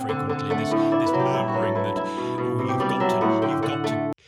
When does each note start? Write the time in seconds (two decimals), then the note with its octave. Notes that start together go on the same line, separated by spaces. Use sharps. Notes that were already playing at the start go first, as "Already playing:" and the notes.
Already playing: C4 F#5
0.09 D3
0.29 D3
0.50 A3 F#5
0.71 A2
0.92 E4 D5
1.06 B4
1.13 F#3
1.20 G4
1.34 G2 E4
1.48 F#4
1.54 F#3
1.62 A4
1.75 E4 B4
1.96 E4
2.17 B2
2.38 B2
2.59 C3
2.69 G4
2.80 G3 D5
2.90 D5
3.00 F#3 E5
3.21 A2 F#5
3.42 D3 G5
3.62 D3 F#5
3.84 A3